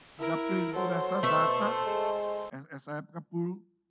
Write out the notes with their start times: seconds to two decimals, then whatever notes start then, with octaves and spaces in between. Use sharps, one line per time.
0.19 E4 A#4
0.75 F#3 A4 C5
1.23 B2 A3 E5
1.86 G#3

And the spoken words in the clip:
já perdura essa data, essa época, por